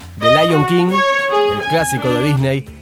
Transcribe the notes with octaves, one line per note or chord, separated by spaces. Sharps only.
D#5
F#4
C#5
G#4
G#5
D4